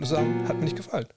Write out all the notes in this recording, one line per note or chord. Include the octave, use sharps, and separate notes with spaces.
B2
A#2 F#3 B3 F4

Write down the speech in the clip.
nur sagen, hat mir nicht gefallen.